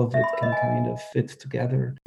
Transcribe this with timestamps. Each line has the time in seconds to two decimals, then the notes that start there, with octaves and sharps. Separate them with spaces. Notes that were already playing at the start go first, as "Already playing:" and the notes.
0.14 E5
0.24 B5
0.33 B4
0.43 D#5
0.52 G#5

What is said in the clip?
of it can kind of fit together.